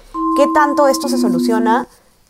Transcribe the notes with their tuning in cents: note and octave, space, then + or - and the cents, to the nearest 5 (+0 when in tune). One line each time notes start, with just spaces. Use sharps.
E4 -35 C6 +0
B3 +0 F4 +0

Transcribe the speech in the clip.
¿qué tanto esto se soluciona